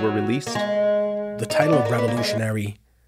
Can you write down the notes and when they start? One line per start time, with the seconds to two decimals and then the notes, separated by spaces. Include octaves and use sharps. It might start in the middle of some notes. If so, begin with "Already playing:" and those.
Already playing: F#3
0.47 A#3
0.55 G#3
1.50 D#4
1.62 D4
1.72 B3
1.85 A#3
1.98 B3
2.08 A#3
2.17 G#3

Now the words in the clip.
were released? the title of revolutionary